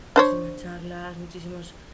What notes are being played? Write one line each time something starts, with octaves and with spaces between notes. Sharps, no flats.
D4 C5 C#5